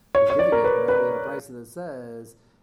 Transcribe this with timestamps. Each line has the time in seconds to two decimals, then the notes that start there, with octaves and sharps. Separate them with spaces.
0.15 C#5
0.30 C#5
0.39 D5
0.52 A#4
0.64 B4
0.88 B4